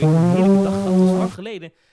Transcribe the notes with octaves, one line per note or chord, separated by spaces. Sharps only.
D#3
E3
F3
F#3
G3
F#3